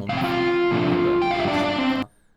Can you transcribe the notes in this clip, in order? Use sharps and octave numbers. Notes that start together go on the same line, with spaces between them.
C3 F3 C4 F5
G5
F4 F5
C3 F3 A3 D4
G5
F2 D3 G3 F5
E5
D4 D5
D4 D5
C4 C5